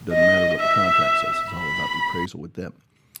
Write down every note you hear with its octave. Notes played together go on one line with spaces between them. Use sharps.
D#5
E5
B5